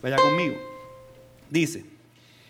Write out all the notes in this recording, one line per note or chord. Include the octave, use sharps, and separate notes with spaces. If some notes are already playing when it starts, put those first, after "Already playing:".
C5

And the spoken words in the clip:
Vaya conmigo. Dice,